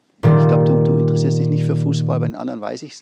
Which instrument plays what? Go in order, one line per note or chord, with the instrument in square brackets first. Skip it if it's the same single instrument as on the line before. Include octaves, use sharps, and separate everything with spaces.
[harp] A#2 D#3 G3